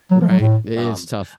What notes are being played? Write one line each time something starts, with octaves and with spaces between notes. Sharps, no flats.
F#3
F3
F#3
A2